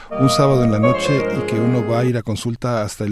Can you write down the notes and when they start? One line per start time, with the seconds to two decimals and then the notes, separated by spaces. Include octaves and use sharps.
0.10 A#2 G3 A#3 D#5
0.45 A#2 G3 A#3
0.80 G2 F3 G#3 C#5
0.93 C5
1.04 C5
1.15 G2 F3 G#3 A#4
1.34 G#4
1.51 C3 G3 A#3
1.86 C3 G3 A#3